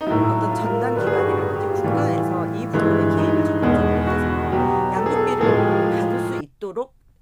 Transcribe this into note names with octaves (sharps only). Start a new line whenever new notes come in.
D#4
A2 F#3 E4
F4
A#4
G2 D3 G3 B4
G#4
F#4
F#4
G#4
G4
F4
A2 E3 G3 F4
G2 E3 G#3 E4
D#4
E2 B2 G#3
F#4
B2 F#3 G4
A4
G#4
A4
A2 F3 G#3 G#4
G4
F4